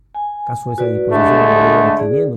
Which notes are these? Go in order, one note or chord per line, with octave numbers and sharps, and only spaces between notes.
G#5
F#4 B4 D5
D3 G#3 A3 D4 G4
G#4 D5